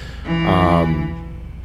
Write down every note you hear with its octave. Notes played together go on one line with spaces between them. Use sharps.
E3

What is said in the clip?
Um,